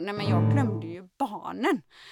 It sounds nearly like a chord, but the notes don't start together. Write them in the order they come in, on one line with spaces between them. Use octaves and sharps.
D#3 G3 A2 D3